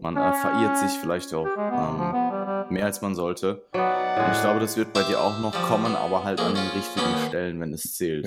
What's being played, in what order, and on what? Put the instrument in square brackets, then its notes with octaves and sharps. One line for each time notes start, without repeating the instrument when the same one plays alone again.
[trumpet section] C#4
[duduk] G4
G#3
B3
C3
F3
B3
G3
G3
[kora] F#3 B3 [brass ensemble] D#4 D5 F#5
[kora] A2 G#3
[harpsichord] G4 C5 E5
F3 G3
B3
F2 A#3 G#4
C#4 F4
D#2 A#3 B3 C#4 B4 B5